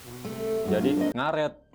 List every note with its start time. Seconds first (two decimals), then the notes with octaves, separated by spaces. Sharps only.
0.25 A3
0.39 A4
0.65 F#2 F#3
0.81 D4 F4
0.97 A#3 C4 D#5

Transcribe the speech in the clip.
Hmm. jadi ngaret.